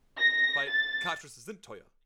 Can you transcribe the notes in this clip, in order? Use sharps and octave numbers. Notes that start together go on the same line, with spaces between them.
A#6
A6